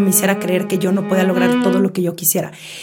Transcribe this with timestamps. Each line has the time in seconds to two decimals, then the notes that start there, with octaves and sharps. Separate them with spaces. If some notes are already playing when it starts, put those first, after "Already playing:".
Already playing: G#3
1.01 G#3
1.34 B3